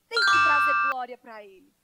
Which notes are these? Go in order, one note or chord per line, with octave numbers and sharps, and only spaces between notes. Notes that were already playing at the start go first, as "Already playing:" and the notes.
F6
G6
D6
E7